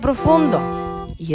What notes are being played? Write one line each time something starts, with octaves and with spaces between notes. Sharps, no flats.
F3 F4 G4 B4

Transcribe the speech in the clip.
profundo. Y